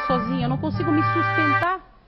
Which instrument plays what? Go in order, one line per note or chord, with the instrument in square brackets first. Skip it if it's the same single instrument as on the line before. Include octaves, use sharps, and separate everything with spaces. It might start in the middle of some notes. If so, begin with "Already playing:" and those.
Already playing: [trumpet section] C4 A4 D5
[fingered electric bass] F3
G3
F3
D3
G2
[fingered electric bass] A2 [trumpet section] D4 G4 D5 G5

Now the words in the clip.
sozinha, eu não consigo me sustentar